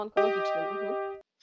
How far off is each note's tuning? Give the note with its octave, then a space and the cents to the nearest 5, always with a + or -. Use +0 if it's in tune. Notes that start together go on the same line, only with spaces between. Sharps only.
G4 +0 D#5 +0